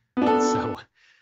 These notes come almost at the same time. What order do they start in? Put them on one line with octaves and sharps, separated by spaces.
B3 D4 A4